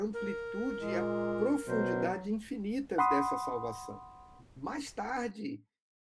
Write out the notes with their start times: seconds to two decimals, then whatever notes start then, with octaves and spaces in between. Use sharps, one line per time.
0.14 A#4
0.79 A#2 G#3
1.68 B2 F#3 C5
2.98 F#5 B5 C6 D#6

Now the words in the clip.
amplitude e a profundidade infinitas dessa salvação. Mais tarde,